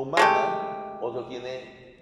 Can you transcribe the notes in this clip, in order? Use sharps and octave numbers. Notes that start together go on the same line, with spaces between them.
G#3 A3 G4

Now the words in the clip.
humana, otro tiene